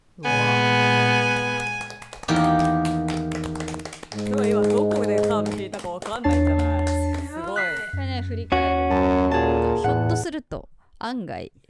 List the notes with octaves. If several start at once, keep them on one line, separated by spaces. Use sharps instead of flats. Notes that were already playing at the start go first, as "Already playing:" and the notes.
A#2 G#3 B3 G#5
E2 D#3 A#3 G4 G5
G#2 G#3
E2 D4 C#5 A5 A6 C7
F#6 B6 C7
F#2
D#2 C#4 F#4
F#2 A5
A#2 G#4 A5
E2 A2 F#5